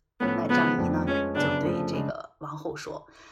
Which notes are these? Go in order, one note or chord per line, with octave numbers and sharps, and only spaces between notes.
A2 F3 A3 B3 C#4
C#3 F3 G#3 B3
F2 F3 A3 D4
F3 G#3 B3 C#4
F#2 C#3 F#3 B3 D4
C#3 F3 A3
C#3 G#3 D4